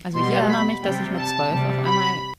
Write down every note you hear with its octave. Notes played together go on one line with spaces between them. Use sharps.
B2 G3 C6
B5
C3 G3 G5
A5
C3 G3
B5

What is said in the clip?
Also ich Ja. erinnere mich, dass ich mit zwölf auf einmal